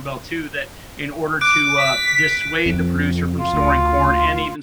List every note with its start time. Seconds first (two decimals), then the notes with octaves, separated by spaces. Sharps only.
1.41 D6 F#6 D7
1.77 B6
2.66 F2
3.40 F4
3.53 D2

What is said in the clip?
Belt too, that in order to uh, dissuade the producer from storing corn and even